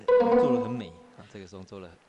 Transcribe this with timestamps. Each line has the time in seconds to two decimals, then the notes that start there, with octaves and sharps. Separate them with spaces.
0.08 B4
0.20 A#3
0.32 B3